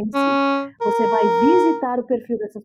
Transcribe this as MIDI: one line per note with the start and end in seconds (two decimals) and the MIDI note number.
0.15 0.65 61
0.81 1.82 70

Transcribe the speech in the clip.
em si? Você vai visitar o perfil dessas